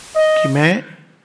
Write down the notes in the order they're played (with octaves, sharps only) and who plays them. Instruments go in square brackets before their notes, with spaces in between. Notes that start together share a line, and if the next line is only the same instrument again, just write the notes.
[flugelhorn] D#5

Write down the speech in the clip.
कि मैं